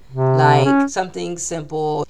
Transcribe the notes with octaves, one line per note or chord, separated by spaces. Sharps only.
C3
C#4